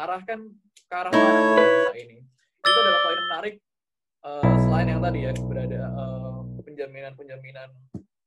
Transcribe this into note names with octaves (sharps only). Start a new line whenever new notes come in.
A3 D#4 E4 C#5
B4
D5 E6 A6 G7
B1 E4